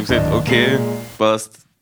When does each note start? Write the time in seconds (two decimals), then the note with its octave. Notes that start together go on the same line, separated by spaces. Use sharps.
0.09 D1 G#1 D4 D#5
0.47 A#2 G#3 C7 F#7